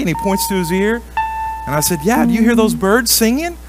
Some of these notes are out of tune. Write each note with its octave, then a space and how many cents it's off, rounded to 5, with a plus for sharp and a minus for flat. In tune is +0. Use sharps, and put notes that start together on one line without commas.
A#5 -35
A5 +10
A#3 +20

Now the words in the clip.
And he points to his ear. And I said, Yeah, do you hear those birds singing?